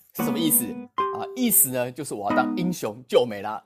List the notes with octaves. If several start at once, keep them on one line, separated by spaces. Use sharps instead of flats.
G#3 A#3 B3 C#5 F#5
G4 C6
G#3 B3 D#4 D#5 A#5 B5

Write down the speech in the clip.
是什么意思啊？意思呢，就是我要当英雄救美啦。